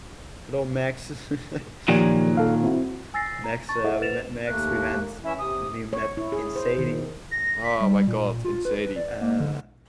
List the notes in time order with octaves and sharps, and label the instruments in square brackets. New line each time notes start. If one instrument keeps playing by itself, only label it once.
[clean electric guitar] A#2 D#3 F#3 [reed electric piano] F3 G4 D5
[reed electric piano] A4 F5
C4 E4 F#4
[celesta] G#5 E6 A6 A#6 C7
A#5
A5 C#6 A6
E4 G#4 A4 D#5 E5 F#5
B4 C5 A6 E7 F7
[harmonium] D#2 A3 A#3 [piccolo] F#6
[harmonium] E3 C#4 E4 [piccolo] E5
[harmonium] C3 [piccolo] D#6
[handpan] C#5
E4
G#4
C5
D#3
[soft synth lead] A#6
B6
G3
A#2
F4
B4
D5
A#3
D3